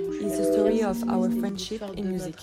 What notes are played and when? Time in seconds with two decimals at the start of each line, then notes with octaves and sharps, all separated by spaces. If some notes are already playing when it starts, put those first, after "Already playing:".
Already playing: G4
0.09 D#4
0.24 E5
0.39 B4
0.53 G4
0.69 A#3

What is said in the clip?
It's the story of our friendship in music.